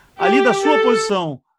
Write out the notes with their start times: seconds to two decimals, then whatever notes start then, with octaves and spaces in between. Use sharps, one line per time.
0.20 G4
0.62 A4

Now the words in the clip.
ali da sua posição